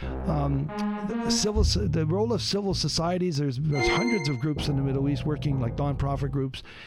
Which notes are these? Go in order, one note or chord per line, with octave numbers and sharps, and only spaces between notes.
C2
G#3
A#3
D#2 A2
A#1
F4 A#4 F#5 C7
E1 B1 F#2 B2
G#1 F2 B2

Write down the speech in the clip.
um, the civil the role of civil societies. There's there's hundreds of groups in the Middle East working like nonprofit groups,